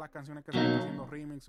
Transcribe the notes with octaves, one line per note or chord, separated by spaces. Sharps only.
B2 F#3 A#3 D#4